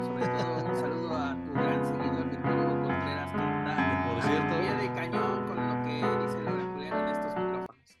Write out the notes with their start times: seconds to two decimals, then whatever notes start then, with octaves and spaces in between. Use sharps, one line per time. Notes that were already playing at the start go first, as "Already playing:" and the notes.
Already playing: B2 F#3 B3
0.21 B2
0.65 F#3 B3
1.10 F2
1.55 C#3 G#3 B3 F4
2.00 F2
2.44 C#3 G#3 B3 F4
2.89 F#2
3.34 D3 G#3
3.78 F#2
4.24 D3 G#3
4.68 B2
5.13 G#3 B3 F#4 A4
5.57 B2
6.02 G#3 B3 F#4 A4
6.47 F#3
6.91 A3 D4
7.36 F#3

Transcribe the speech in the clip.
Sobre todo un saludo a tu gran seguidor Víctor Hugo Contreras, que está que por cierto, pie de cañón con lo que dice el oraculero en estos micrófonos.